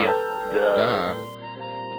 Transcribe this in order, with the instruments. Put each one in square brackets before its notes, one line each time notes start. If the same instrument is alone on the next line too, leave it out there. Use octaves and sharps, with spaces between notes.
[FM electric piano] A4 B4 G5 A5 E6 G6